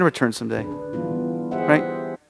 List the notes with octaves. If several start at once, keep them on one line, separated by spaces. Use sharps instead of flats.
D4 G#4 B4
E3 G3 B3 E4 F4
G4 G#4 C5 E5 F#5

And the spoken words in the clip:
to return someday, right?